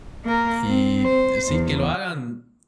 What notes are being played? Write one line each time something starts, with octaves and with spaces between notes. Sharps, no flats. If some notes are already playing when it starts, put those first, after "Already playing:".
A#3 A#4
C4
C5
E2